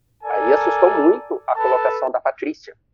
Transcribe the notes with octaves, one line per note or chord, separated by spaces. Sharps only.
A4 A#4 D5 G#5 A5
A4 B4 A5